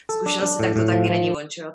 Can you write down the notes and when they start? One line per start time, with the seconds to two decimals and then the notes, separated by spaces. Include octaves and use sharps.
0.09 A4
0.26 D4
0.42 D4
0.59 A2
0.76 A2
0.93 F3
1.09 F3